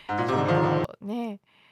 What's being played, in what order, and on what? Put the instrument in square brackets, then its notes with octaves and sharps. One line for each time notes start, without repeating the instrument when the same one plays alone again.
[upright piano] G#2
A#2
[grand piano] G#2 [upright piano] C3
[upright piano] D3
[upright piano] D#3 [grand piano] F3
[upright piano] D3